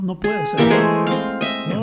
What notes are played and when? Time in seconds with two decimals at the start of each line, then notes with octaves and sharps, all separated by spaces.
0.24 G#4
0.57 E3 A#3 G4 E5
0.70 G#3 A3 G#4 C5
1.07 C4 F5
1.41 D#5 E5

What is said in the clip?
no puede ser así. es No,